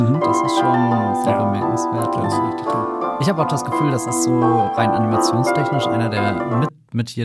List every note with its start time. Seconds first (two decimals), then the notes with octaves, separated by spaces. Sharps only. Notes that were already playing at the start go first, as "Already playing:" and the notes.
Already playing: D4 F4
0.14 B5
0.21 G3 B3 E4 C6
0.33 C6
0.45 B5
0.56 G3 B3 F4 G5
0.74 A5
0.91 B3 F4 A5
1.27 G3 D4 F4
1.61 B3 E4 A5
1.96 G3 C4 F4
2.24 A5
2.31 B3 E4 B5
2.66 A3 D4 F4
3.01 F3 C4 F4 D6
3.36 F3 B3 F4
3.71 B3 E4 C6
4.06 B3 E4
4.41 A3 E4 G5
4.59 G5
4.76 B3 D4 F4
5.11 F3 A3 C4 E4
5.46 G3 C4 F4 F5
5.59 E5
5.73 F5
5.81 B3 E4
6.16 B3 F4 F5
6.28 E5
6.40 D5
6.51 A3 C4 E5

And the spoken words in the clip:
Mhm. Das ist schon sehr Ja. bemerkenswert. Der ist richtig toll. Ich habe auch das Gefühl, das ist so rein animationstechnisch einer der mit, mit hier